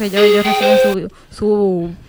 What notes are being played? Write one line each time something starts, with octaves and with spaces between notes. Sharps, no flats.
G#4
G5
C5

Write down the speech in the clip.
Ellos, ellos reciben su, su